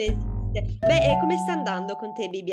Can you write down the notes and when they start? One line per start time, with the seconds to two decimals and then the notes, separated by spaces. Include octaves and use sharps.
0.08 F#1 G#2
0.83 C2 C#3 E5
1.09 F#3 F#5 A5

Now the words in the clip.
esiste. Beh, come sta andando con te, Bibi,